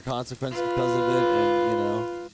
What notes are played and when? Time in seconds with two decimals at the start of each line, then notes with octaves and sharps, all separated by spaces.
0.51 F4 B4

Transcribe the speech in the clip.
consequences because of it, and you know,